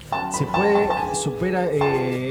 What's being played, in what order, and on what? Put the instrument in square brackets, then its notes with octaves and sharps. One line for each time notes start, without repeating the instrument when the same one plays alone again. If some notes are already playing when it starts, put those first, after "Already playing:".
[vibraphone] F#3 C#4 F#4 [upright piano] A5
[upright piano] B5
A5
A5
A5
[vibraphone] D4 G#4 B4 F5 [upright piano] G#5
[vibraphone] F4 G#4 B4 F5 [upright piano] A5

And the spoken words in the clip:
si puede, supera eh,